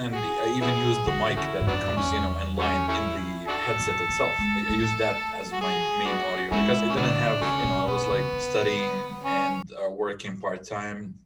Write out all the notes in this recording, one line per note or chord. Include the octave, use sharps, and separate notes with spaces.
F#4
G#4
B3 E4 G#4
D3 F#4
D3 A3 C#4 E4
G#2
F#2 F#3 B3 D4
E2 C#4
F#3 A3 C#4
A3 C#4 E4
D4 F#4 A4
F#2
E3
G#3
A3
F#4
G#4
B3 D4 F#4
G#3 A3 C#4 E4
C#4
D3 F#3 B3 D4
C#3 F#3 A3 C#4
B2
B2 B3
C#3
D3
C#4